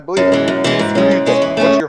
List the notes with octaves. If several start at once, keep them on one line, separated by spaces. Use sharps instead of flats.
F#2
E3 G#3
F#2
E3 G#3
G#2
G#3 C#4
G#2
G#3 C#4
E3
A3 C#4 G#4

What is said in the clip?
believe it. Who do you think? What's your